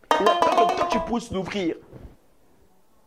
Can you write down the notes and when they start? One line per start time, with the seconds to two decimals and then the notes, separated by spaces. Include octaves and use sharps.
0.11 D#4
0.26 F4
0.42 E4
0.52 F#4
0.57 F4
0.69 F#4
0.81 F4
0.92 E4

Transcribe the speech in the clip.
Il attend que toi tu puisses l'ouvrir.